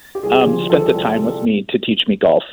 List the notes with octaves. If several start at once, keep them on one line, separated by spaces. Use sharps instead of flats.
G4
C2 G#4
F3
C2 A4
C2
C3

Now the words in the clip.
um, spent the time with me to teach me golf.